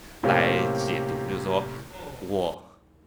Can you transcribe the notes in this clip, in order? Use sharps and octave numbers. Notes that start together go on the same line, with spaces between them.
A2 C3 A#3 C4 C#4 G4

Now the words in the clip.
来解读，例如说嗯。我，